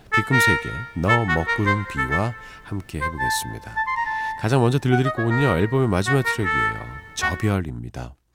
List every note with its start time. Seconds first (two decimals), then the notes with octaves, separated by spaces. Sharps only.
0.13 A4
0.32 A#4
1.09 A4
1.29 F#4
1.48 A#4
1.66 C5
1.98 A4
2.11 A4
3.01 C5
3.19 A5
3.77 A5
3.87 C6
3.97 A#5
4.06 A5
4.92 F#5
5.05 D#5
5.18 C#5
5.30 A#4
6.07 F#4
6.26 A#4
6.45 A4
7.22 F#4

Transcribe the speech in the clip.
빗금 세 개 너 먹구름 비와 함께 해보겠습니다. 가장 먼저 들려드릴 곡은요. 앨범의 마지막 트랙이에요. 저별입니다.